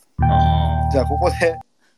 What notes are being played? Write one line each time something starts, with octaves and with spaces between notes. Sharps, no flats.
D#2 A#2 G5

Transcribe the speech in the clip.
あじゃあ、ここで、